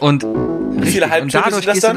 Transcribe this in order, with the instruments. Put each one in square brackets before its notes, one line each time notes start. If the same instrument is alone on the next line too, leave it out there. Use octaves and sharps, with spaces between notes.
[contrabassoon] A2
[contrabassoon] B1 [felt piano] F#4
[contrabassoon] E3
G#1
[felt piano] G2